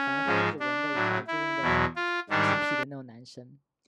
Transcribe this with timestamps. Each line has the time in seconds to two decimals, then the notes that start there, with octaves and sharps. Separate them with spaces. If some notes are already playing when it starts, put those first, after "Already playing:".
Already playing: C#4
0.26 G#2 F3 G#3
0.60 D4
0.94 A2 F#3
1.27 E4
1.62 E2 B2 F#3
1.96 F4
2.29 G#2 D#3 G3 D4